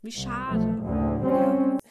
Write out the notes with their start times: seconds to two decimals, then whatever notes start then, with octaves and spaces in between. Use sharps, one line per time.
0.16 C2
0.47 B1 F3 A3
0.82 F#1 D2 A2 D3
1.23 G3 C4 C#4